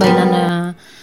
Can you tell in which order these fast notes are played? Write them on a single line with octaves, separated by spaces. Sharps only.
A#4 G3 B3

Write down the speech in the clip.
baina eh,